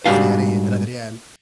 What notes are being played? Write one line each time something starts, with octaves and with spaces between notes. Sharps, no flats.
G#2 D#3 G3 D4 F#4 F5